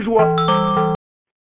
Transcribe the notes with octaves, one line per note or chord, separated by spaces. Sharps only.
E3
E6
G3 D6
E3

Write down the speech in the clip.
joie.